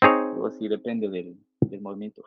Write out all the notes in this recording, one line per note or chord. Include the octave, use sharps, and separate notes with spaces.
C4 D#4 G#4 C#5